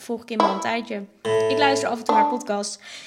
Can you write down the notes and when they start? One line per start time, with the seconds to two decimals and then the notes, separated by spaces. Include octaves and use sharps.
0.40 E4
1.25 A2
2.09 D4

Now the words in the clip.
volg Kim al een tijdje. Ik luister af en toe haar podcast.